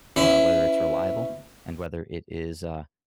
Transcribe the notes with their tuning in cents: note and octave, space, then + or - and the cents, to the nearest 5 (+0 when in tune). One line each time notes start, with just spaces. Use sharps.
C#4 +0 E4 +0 B4 +40